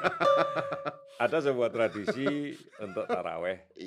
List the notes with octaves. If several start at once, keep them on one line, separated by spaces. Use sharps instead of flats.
C#5 D5